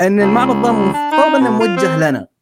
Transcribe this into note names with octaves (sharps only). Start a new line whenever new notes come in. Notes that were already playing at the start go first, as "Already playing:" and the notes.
C#2
D4
D#4
B2
F4
C4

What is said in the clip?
إن المعرض ذا مفترض إنه موجه لنا.